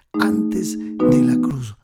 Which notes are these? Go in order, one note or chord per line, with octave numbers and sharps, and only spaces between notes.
A3 D#4 G#4
E3 B3 D#4 F#4 B4